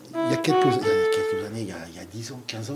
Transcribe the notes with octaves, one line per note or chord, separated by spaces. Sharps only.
E4
F#4
A4